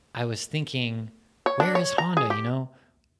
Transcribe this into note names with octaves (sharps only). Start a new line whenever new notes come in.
C#5
D4
C#5
A#5
G#4
G4